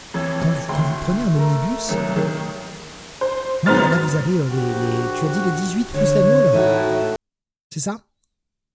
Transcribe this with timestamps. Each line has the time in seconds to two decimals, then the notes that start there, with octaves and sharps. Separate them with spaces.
0.14 F2 E3 C#5 E6
0.68 D2 A3 G5 C6
1.36 A4 A#4
1.89 C2 D#3 F#3
2.16 D#3
3.21 C5
3.66 G#2 F#3 B3 C5 F6 A6
4.49 A#1 F#4 G4
5.94 D3 C#5
6.53 A2 D#4 E4 F#4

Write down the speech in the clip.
quand vous, quand vous prenez un omnibus, voilà, là vous avez euh, les, les, tu as dit les 18 plus l'annual, c'est ça?